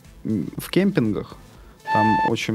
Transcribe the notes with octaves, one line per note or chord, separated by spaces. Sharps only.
A5